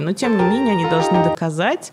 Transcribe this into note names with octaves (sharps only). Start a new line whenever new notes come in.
A4 C5 A5
G4 A#4
A#5
F4 A4
D#4 G4
D#4 G4